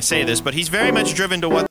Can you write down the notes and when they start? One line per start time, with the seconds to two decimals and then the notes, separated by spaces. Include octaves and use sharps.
0.10 A2 E3 B3 E4
0.81 D3 G3 B3 F#4 C5
1.51 G3 D4 F#4